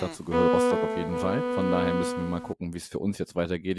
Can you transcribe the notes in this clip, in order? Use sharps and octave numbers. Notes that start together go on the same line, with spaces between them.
B3
A3
B3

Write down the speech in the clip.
dazu gehört Rostock auf jeden Fall. Von daher müssen wir mal gucken, wie es für uns jetzt weitergeht.